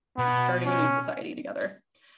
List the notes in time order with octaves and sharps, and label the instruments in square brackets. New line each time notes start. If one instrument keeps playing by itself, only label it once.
[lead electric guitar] B2 [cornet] B3
[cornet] C#4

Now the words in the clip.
starting a new society together